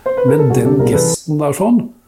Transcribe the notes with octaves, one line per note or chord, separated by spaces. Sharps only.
C5
B4
A#4
A4
C2 F#4 G#4
C3 G4 A4
C2 G#4 A#4
E3 A4 B4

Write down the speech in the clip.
Men den gesten der sånn,